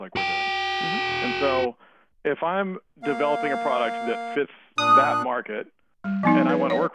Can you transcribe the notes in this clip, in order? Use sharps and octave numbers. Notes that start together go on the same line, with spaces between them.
F#4 G5
A#3 F5
A#2 D4 D#6 F#6
G3
F3 B3 D#4
B4
C#5